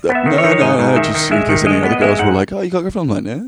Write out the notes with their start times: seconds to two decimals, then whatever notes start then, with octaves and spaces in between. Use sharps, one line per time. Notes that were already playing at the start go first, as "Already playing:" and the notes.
0.09 B3
0.15 E5
0.26 D#3
0.38 C#5
0.44 D#3
0.52 C#5
0.61 G#2 D#5
0.79 G#2
0.96 D#3 E5
1.15 D#3
1.31 G#3 E5
1.49 D#3
1.67 G#3 D#5
1.84 B3
1.92 D#5
2.02 G#3 E5
2.19 G#2 F#5